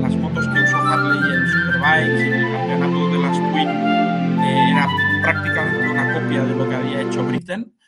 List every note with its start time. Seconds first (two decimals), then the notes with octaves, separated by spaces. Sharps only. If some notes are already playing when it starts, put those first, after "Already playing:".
Already playing: F2 C3 E3 A3
0.37 C3 G3 D4 G4 F6
0.55 A6
0.73 D6
0.85 E6
0.97 F6
1.09 F2 C3 E3 F6
1.21 G6
1.33 A6
1.46 A6
1.53 F6
1.58 G6
1.70 G6
1.82 B2 A3 C4 F4 A4 A6
2.01 A6
2.19 B6
2.31 A6
2.43 B5
2.55 C3 F3 C4 F4 A4 G5
2.68 A5
2.80 B5
2.92 C6
3.03 C6
3.16 B5
3.28 F3 A3 D4 G4 A5
3.40 A5
3.53 G5
3.65 F5
3.83 F5
4.02 C3 F3 A3 C4
4.37 A5
4.55 A5
4.74 G2 D3 G3 B5
4.87 B5
4.98 A6
5.10 A6
5.23 G6
5.34 F6
5.46 B2 G3 B3 F4 A4 A6
5.59 A6
5.71 A6
5.83 B6
5.95 A6
6.08 G6